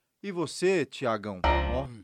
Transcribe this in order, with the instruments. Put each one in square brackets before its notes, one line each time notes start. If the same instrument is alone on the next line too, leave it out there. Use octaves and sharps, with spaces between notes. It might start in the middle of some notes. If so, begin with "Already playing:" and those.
[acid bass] C#2 [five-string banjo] F3 D4 A#5